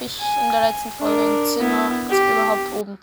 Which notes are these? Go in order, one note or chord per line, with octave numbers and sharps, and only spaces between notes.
G#5
D4 A#4
B3 E4
G4